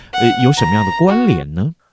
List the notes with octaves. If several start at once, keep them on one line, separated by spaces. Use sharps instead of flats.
F#5
A#5
F#4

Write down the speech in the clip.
呃，有什么样的关联呢？